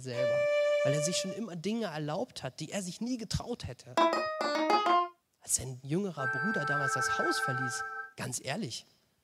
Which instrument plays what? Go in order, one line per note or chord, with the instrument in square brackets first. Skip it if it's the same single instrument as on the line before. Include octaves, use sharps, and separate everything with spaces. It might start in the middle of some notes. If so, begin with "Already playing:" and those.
[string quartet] D5
[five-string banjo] E4
D#5
D4
D#4
G#4
F4
[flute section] A4 G5 E6 G6